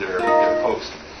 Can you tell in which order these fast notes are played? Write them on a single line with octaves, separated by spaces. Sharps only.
F4 A#4 D#4